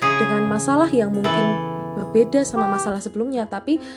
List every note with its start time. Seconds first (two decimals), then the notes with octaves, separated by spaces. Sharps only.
0.02 C#3 G#4
1.24 E3 A4
2.56 G4